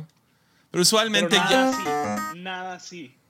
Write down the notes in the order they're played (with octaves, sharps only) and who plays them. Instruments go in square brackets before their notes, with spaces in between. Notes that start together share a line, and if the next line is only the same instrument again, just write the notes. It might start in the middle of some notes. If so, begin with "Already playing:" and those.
[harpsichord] G3
C4
D#4
D3
G#2
D#4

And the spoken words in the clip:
Pero Pero usualmente nada ya, así, nada así.